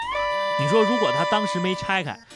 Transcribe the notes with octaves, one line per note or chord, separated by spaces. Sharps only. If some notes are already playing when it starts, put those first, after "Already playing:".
D5 B5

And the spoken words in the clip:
你说，如果她当时没拆开，